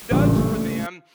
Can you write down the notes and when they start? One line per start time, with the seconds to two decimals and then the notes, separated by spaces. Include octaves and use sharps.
0.11 A1 G2 A#2 C#3
0.36 A3